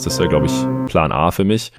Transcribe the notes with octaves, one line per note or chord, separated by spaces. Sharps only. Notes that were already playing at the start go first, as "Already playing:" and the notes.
Already playing: C3
C2 C5
A#4
C5
C3
C3